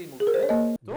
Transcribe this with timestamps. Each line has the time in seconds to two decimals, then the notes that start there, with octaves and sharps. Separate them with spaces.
0.20 G#4
0.27 A#4
0.34 C5
0.43 C#5
0.49 A#3 D#5